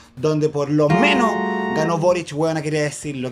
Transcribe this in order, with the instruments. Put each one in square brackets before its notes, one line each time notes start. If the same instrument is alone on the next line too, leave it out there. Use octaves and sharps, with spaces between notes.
[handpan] G3 G#4 [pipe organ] A3 F#4 A#5 [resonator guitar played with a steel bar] F4